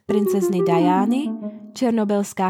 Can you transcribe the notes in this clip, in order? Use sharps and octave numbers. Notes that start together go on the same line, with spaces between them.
G4
F#4
F4
G4
F#4
D#4
D4
B3
A#3
A3
G#3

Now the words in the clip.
princezny Diany, černobylská